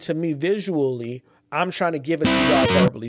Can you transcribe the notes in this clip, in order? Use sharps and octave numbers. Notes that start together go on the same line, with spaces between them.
C4 E4
F#3 A#4